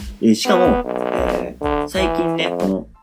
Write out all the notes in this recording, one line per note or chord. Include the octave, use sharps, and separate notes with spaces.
B3
B1
D3
E3
F2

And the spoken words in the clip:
えしかも、えー、最近ね、この